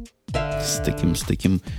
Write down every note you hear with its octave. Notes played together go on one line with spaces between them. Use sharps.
D3 E5 F5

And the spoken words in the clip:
С таким, с таким